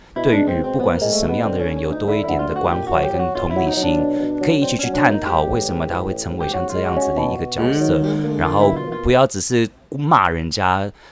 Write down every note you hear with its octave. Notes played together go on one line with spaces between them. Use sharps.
B2 E4
D4
G#3
C4
B2
C4
B3 C4
A#3
G#3
A3
B2
B3
D3 C4
C#4
D3
C#4
D2
D#4
D3 E4
D2 E4
F4
D3
F#4
A#2 G4
F#4
F#3
G4
F#3
F#4
B1 F4
E4
F#3
D#4
F#3
D4
B2
B2
F#3
C4 D4
F#3 C#4
D4
A#3
D#4
G#2 G4
A1
G#2
E3
A1
G#2
G4
C#4 F#4
F4
G#3
F#4
C#4 F#4
B2
B2
G#3
F#3
A#3
A#3
A#3 F4
E4
B2
F4
A#3
F4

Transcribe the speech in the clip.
对于不管是什么样的人有多一点的关怀跟同理心，可以一起去探讨为什么他会成为像这样子的一个角色，嗯、然后不要只是骂人家。